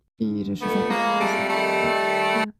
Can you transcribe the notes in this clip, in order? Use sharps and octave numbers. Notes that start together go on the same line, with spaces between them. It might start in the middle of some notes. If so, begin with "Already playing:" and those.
D2
F2 A3 B3
G#3 A#3
F2
G3 A3
D#3 G3 A3
D#3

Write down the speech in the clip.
4-25-26, ja. ja.